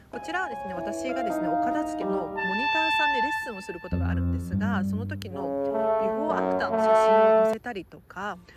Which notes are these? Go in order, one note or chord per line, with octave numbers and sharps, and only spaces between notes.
G#5
C#5
E3
F5
D#4
A#5
G3
A5
F2
G2
C#3
A3
F#2
A3